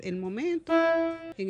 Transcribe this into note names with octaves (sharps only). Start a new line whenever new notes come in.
E4